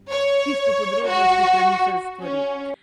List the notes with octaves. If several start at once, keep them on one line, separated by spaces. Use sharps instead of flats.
C#5
F#4
C#4